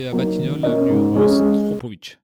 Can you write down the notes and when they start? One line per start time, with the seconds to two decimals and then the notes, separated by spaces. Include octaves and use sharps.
0.12 F#3 A#3 D#4
0.39 D#3
0.63 A#3 C#4 A#4 D#5
0.89 G#2
1.15 G#3 C#4 G#4
1.39 G#3